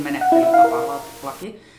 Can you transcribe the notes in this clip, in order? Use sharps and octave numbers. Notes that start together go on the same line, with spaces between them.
F#5
E4
E5
F5
A#4